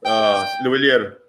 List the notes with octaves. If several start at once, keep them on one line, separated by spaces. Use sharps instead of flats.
G5